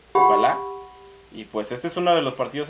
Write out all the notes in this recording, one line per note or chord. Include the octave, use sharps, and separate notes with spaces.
G4 F#5 B5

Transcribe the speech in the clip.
ojalá. Y pues este es uno de los partidos